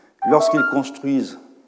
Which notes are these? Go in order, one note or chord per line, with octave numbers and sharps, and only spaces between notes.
G5
C#6
E5
C#6
F6